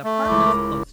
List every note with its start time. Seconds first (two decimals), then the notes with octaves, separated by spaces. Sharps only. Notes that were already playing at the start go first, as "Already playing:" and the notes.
0.04 A3
0.27 C#2 E4 D6
0.46 A#4